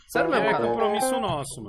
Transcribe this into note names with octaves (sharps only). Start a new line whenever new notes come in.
E3 F5
G#5
C#3
A#5
A#2
G#5
G#3 G5
G#5
G5
C4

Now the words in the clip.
Sério mesmo, é cara. compromisso nosso, O mano.